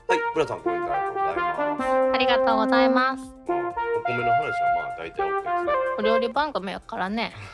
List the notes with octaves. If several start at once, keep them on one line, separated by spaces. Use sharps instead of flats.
A#4
F4
F4
G4
G4
F4
D4
C4
F4
A#4
F5
G4
F4
D5
C5
C5